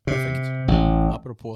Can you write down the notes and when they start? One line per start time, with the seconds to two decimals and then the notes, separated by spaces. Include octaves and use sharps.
0.07 C3
0.68 A1